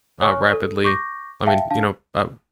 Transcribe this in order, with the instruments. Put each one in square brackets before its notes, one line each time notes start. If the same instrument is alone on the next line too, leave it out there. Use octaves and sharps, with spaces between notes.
[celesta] C#5 G#5 C#6 F6
A4
C#6 D6 G6 A#6
E5 F5 G5 A5
D4 F5 A5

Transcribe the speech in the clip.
uh, rapidly, I mean, you know, uh,